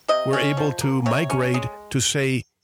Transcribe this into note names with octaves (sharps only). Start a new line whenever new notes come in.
C3 D#5
C#4
F3
A#3
C3 C#5
C#4
G#3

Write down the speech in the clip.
were able to migrate to, say,